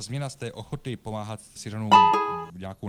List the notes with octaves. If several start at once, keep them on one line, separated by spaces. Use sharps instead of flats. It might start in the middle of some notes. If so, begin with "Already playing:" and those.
G#4 A5 B5
G#4